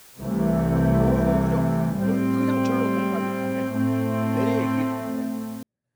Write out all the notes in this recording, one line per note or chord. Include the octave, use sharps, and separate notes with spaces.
C2 C3 E3 A3
A2 G3 C4
A2 A3 C4